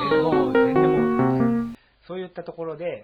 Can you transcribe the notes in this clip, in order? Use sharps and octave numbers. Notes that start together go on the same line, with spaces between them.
D#4 A#4
C4 F#4
C4 A#4
D#3 F#4
A#3
C3
A#3